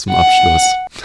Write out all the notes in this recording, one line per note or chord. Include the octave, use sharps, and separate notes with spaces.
F#5